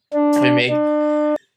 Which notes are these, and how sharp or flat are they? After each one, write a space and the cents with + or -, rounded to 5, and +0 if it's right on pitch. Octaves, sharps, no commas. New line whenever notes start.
D4 +0
D4 +35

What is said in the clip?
hogy még